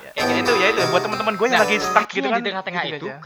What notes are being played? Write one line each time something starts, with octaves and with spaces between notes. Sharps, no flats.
D#2 G#2 F3 B3 E4 G5
A#3 C4 E4 F#4 G#4 A4
C3 D#3 G#3 F#4 A#4 A5
C4
D3 A4 B4 E5
F#3 G#3 D#5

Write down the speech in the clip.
ya, Kayak ya gitu itu ya ya. itu buat teman-teman gue yang Nah, lagi stuck gitu kan di tengah-tengah gitu itu aja.